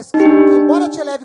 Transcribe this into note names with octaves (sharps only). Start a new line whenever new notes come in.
D#4
G4
D4